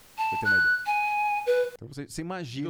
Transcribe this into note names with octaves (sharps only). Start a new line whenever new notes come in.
A5
F#6
G#5
B4